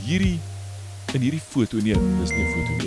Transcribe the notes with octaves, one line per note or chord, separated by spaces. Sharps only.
F#3 A#3 A#4
E2 C7